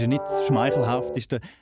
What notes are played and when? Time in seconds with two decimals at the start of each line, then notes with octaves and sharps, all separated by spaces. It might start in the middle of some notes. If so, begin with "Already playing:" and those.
Already playing: D3
0.10 G3
0.29 D3 G4
0.49 G3 G4
0.68 D2 B4
0.88 D2